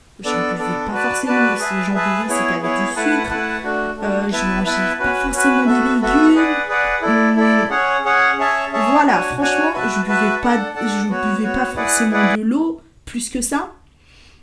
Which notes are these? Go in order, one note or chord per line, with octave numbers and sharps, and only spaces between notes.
B3 D4 A4 D5
B3 D4 A4 D5
F#4 B4 D5 A5
F#4 B4 D5 A5
G#4 B4 E5 A5
G#4 B4 E5 A5
B3 E4 G#4 C#5
B3 E4 G#4 C#5
A3 E4 B4 F#5 A5
A3 E4 B4 F#5 A5
A3 D4 F#4
A3 D4 F#4
B3 E4 B4 E5 A5
B3 E4 B4 E5 A5
C#4 F#4 B4
C#4 F#4 B4
B3 F#4 A4 E5
B3 F#4 A4 E5
G#4 B4 D5 F#5
G#4 B4 D5 F#5
E4 A4 D5
E4 A4 D5
C#4 G#4 C#5 F#5
C#4 G#4 C#5 F#5
C#4 G#4 C#5 E5 A5
C#4 G#4 C#5 E5 A5
D4 F#4 C#5 G#5
D4 F#4 C#5 G#5
F#4 B4 E5 A5
F#4 B4 E5 A5
D4 A4 D5 F#5 A5
D4 A4 D5 F#5 A5
B3 F#4 C#5
B3 F#4 C#5
E4 G#4 B4 D5 F#5
E4 G#4 B4 D5 F#5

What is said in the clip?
j'en buvais pas forcément. J'en buvais, c'était avec du sucre. Euh, je mangeais pas forcément des légumes. Hum, voilà, franchement, je buvais pas, buvais pas forcément de l'eau plus que ça.